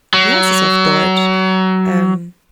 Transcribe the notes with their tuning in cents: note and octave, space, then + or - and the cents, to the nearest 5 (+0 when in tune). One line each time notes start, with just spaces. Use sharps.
F#3 +25